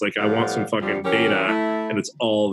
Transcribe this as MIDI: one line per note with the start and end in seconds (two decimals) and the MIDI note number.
0.19 0.65 45
0.19 0.65 53
0.19 0.65 55
0.19 0.65 59
0.19 0.65 77
0.19 0.65 78
0.82 0.99 41
0.82 0.99 50
0.82 0.99 53
0.82 0.99 55
1.05 1.46 52
1.05 1.46 54
1.05 1.46 61
1.05 1.46 67
1.05 1.46 70
1.48 1.98 57
1.48 1.98 64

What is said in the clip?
Like I want some fucking data and it's all